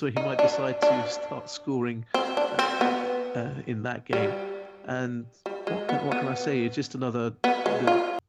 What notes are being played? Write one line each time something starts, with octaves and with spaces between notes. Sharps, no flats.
D#4
D4
D4
C4
D4
C4
B3
G3
G3
G#3
B3
B3
B3
G#3
F4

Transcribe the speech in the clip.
where he might decide to start scoring uh, uh, in that game. And what can what can I say? It's just another the